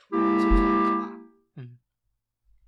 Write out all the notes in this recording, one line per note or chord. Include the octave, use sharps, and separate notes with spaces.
G#3 A#3 E4 G4